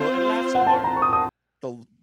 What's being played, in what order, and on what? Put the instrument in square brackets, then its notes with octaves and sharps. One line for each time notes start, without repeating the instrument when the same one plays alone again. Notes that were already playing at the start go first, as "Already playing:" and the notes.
Already playing: [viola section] C4 F4 C5
[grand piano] F#5
A5
A#5
C#6
D#6
D#6